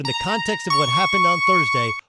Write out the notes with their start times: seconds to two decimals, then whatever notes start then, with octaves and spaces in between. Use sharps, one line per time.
0.05 A#5
0.70 C#6